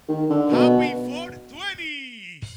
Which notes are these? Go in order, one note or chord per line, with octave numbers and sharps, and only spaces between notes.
D#3
D3
B2